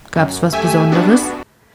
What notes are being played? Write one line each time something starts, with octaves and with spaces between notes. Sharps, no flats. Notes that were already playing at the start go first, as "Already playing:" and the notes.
F#2
A3 G4 E5 G#5
B3 D4 F#4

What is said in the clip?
Gab's was Besonderes?